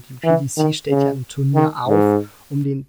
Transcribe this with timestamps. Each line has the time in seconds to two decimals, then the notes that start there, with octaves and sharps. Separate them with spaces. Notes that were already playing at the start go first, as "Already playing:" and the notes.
0.25 E3
0.57 D#3
0.90 C#3
1.55 D#3
1.88 G#2